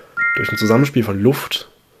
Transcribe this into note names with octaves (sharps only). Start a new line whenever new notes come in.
F6 A#6 C7